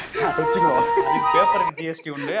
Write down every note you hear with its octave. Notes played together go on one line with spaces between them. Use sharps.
F4 E6
A#4
A#5
G5 B5
A#5 D#6
B5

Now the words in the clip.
வச்சுக்கோ. அதுக்கு பேப்பருக்கு ஜிஎஸ்டி உண்டு.